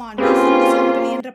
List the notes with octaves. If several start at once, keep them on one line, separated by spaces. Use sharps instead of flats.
A#3 C4 C#4 F4 G4 G#4 B4